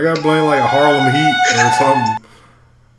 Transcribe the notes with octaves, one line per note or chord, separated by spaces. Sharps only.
G#5
F#5
F#5
A5